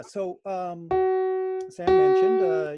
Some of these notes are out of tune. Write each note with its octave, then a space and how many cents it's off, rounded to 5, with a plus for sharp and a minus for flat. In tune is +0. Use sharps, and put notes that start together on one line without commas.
F#4 +25
F#4 +35